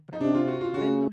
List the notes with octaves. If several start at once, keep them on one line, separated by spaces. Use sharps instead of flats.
D#4
C3 D4
F4
F#4
F4
C#3 F#4